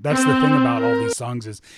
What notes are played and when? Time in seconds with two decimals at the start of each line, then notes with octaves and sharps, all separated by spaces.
0.12 C4
0.77 A#4